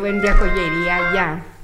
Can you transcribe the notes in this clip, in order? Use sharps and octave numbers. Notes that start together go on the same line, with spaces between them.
F5
D#5
C5
F5